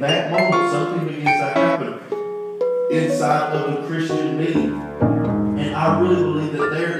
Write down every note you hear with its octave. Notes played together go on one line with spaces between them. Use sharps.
F7
E5 C7
F4 C#6
G5 C#7 D7
C#4 E4
G#4
B4
B3
C#5
F#5
G#4
D#3 F#4
D2
A#1 A#2 D#3 A#3 C#4
E1 G#2
G1
D6 F6 A6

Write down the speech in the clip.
that moment, something begins to happen inside of the Christian being. And I really believe that there